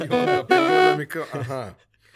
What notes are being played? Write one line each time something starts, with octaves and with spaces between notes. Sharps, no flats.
B3
F#4
F#4
E4
F#4